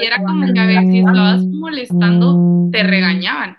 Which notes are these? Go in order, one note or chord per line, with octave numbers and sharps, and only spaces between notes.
F#3
F3
F#3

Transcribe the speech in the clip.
Y era como que a ver, si estabas molestando, te regañaban.